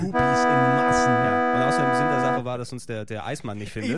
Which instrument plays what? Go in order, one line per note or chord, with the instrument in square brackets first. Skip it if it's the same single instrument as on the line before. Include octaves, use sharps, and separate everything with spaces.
[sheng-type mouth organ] B3 E4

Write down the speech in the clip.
Groupies in Massen. Ja, und außerdem Sinn der Sache war, dass uns der, der Eismann nicht Ich findet.